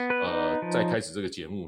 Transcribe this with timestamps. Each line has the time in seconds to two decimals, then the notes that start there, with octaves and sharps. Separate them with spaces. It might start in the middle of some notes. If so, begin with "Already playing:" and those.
Already playing: B3
0.10 B4
0.27 D#4
0.62 F3